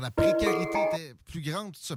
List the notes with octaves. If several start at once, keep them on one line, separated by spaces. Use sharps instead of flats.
E4 B4 D5 D#5
G#4 A4 F#5
D#5 G5 G#5 A#5